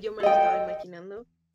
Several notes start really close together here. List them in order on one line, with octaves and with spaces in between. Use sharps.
A4 D#5 G5